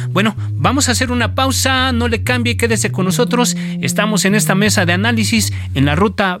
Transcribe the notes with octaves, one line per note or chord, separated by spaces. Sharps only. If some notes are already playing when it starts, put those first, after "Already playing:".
Already playing: B2
G#2
F2
F#2
F2
G#2
F#2
F2
F#2
A#2
G#2
F#2
A#2
B2
C#3
F3
D#3
F3
D#3
G#2
F#2
G#2
F#2
F2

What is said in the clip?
Bueno, vamos a hacer una pausa, no le cambie, quédese con nosotros. Estamos en esta mesa de análisis en la ruta